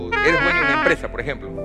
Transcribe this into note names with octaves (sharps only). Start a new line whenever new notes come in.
A#4
G#4
C5
C#4
F4
C#4
D#4
C#4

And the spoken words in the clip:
Eres dueño de una empresa, por ejemplo.